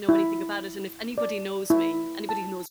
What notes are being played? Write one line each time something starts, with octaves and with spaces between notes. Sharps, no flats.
E4
D5
E4
A5